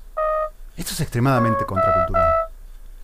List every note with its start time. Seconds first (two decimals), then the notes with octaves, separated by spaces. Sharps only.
0.17 D#5
1.36 C#5
1.76 E5
2.14 E5